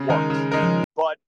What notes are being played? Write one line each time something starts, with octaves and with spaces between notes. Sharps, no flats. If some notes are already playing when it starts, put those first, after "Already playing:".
Already playing: C#3
D#3 G#3 D#4 A#4
C#3
G#3 D#4 A#4
F3